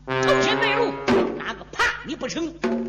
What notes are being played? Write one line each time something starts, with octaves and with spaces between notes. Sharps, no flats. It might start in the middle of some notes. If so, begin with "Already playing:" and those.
C3
C#3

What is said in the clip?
头前带路，哪个怕你不成？